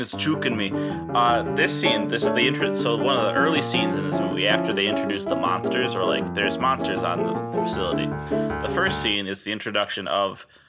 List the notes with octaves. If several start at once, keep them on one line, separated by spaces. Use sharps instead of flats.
G2
D3 G3 D4
G2
D3 G3 D4
E2
C#3 G3
E2
C#3 G3
D3
A3 D4 A4 C#5
D3
A3 D4 A4 C#5
D3
G3 D4
D3
G3 D4
A#2
F3 C#4
A#2
F3 C#4
D3
F3 C#4 E4
D3
F3 C#4 E4
G3
C#4 E4
G3
C#4 E4
A#2
G3 A#3 C#4 E4
A#2
G3 A#3 C#4 E4
F2
E3 A#3 C#4 E4
F2
E3 A#3 C#4 E4
A#2
F3 A3 E4 A4
A#2
F3 A3 E4 A4
D2
D3 A3 E4
D2
D3 A3 E4
D2
C#3 G3
D2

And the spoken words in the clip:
It's juking me. Uh, this scene, this is the intro. So one of the early scenes in this movie after they introduce the monsters, or like there's monsters on the facility. The first scene is the introduction of